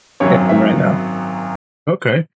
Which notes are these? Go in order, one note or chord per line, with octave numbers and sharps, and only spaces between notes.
G#1 F#2 F#3 C#5
E5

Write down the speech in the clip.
in right now. Okay.